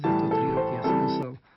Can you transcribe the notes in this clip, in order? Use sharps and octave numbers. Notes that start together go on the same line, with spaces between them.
A2 E3 G3 A5
A4
C5
C3 E3 G3 A4